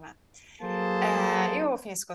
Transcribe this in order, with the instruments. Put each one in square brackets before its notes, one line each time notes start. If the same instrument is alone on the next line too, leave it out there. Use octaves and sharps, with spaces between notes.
[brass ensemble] F#3 A#3 G#4 A4 C5 A5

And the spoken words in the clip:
me. Eh, io finisco